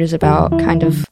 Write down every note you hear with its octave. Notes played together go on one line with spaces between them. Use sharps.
E2 D3 F3 G4
E4
D3 F3 E4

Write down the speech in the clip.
is about kind of